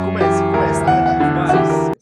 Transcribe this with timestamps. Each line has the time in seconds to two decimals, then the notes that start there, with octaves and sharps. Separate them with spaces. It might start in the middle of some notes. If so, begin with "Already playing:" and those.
Already playing: F#2
0.21 E3 G4
0.53 D2 A#4
0.87 E2 F#5
1.06 F#5
1.20 D3
1.49 F#4
1.53 E3 G4
1.70 A#4